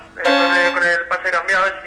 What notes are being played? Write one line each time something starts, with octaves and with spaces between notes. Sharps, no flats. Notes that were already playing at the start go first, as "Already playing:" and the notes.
C#4 C5 C#5 F5 A5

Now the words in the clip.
Eh, con, el, con el pase cambiado,